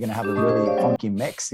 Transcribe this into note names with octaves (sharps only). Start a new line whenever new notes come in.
D4 G4 G6
A3 D#5 C#6 D#6
G#4 C5
C#5 D5 F5
F#3 G3 C4 D4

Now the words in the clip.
going to have a really funky mix.